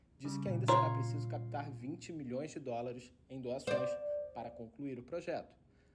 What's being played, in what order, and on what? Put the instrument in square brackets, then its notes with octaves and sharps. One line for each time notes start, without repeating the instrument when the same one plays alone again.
[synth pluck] C#3 G3
A#2
[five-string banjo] F4 C#5 [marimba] A#5 C6
[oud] C5 D5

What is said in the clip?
disse que ainda será preciso captar 20 milhões de dólares em doações para concluir o projeto.